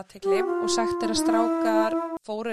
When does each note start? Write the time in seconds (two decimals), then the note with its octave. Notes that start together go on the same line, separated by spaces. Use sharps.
0.23 G4
0.36 F#4
0.46 F4
1.03 E4
1.15 D#4
1.26 E4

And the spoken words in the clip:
aðtegli og sagt er að strákar fóru